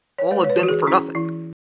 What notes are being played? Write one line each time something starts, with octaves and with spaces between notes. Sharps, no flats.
C#5
G#3 B4
C#5
B4
E3 F#4
G#4
C#4 E4
E3 E4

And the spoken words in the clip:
all have been for nothing.